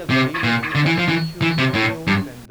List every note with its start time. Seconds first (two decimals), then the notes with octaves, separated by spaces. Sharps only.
0.10 C3
0.44 A#2
0.75 D3
0.86 E3
0.98 F3
1.08 E3
1.42 E3
1.58 C3
1.75 A2
2.07 G2